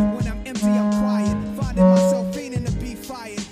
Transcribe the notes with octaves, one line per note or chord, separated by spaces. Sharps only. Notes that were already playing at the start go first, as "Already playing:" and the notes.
Already playing: G#3
G#3
F#3